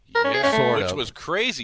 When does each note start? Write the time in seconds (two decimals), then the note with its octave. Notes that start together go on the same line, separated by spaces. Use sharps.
0.15 A#4
0.24 C#4
0.34 G#4
0.43 C#4
0.52 A3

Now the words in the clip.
Yeah, Sort which of. was crazy.